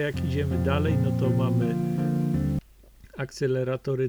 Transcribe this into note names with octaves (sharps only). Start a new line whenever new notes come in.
F2 C3 F3 C4
F2 C3 F3 C4
A#2 F3 C4
A#2 F3 C4
D3 F3 A#3 F4
D3 F3 A#3 F4
D#2 D3 G3 C4